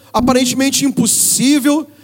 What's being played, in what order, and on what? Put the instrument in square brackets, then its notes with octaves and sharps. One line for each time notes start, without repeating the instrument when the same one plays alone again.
[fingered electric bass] B3